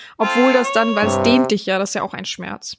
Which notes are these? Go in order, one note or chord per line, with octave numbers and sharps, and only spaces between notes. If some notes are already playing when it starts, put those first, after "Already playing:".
C4 F4 A4
C#5
G2 C3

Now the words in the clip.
obwohl das dann, weil es dehnt dich ja, das ist ja auch ein Schmerz.